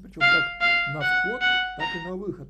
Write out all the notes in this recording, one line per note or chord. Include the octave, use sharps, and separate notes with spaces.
F5
F5
F#5
F#5
A#5